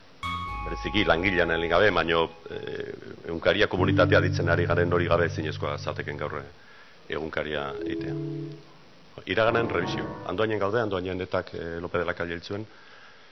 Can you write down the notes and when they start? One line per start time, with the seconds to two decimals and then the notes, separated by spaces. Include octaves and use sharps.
0.23 F2 C#6 D#6
0.47 G#1 G#5
3.78 G2 D3 A#3 D4
7.56 G#4
7.79 E4
7.99 D3
9.47 F#2 D#3 E3 A3 D4 F4
9.81 C#2 A2 D#3 F#4 A#5
10.05 B4 D5